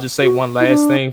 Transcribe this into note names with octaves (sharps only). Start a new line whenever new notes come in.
F#4
E4
D4